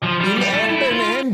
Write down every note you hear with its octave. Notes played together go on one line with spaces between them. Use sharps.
F3
G3
G3
A3
E4
F4